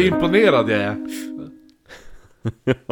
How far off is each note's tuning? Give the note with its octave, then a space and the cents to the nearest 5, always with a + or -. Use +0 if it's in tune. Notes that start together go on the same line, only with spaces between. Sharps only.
C4 +0 D#4 +0